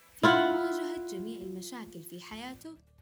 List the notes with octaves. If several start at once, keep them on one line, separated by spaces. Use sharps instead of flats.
E4 F4 F#5